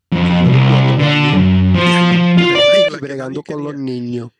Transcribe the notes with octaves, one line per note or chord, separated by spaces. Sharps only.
F2
C2
D3
F#2
F3
F3
F4
D5